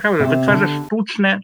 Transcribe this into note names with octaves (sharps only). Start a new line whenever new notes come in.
C3
D3